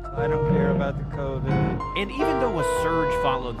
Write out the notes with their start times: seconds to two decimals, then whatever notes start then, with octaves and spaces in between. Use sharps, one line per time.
0.18 A#4
0.50 E3 F#3
1.47 F#1 A2 F#5
1.80 C6
2.19 E4 G4 A#4
2.60 B4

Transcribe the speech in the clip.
I don't care about the COVID. And even though a surge followed